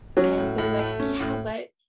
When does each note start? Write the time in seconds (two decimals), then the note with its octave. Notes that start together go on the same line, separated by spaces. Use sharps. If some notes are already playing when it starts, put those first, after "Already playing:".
0.17 F#3 C#4
0.38 A2
0.58 A2
0.79 A3
1.00 C#4
1.20 A2